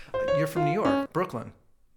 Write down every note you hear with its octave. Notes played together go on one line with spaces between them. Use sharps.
C5
C#5
F4
C#4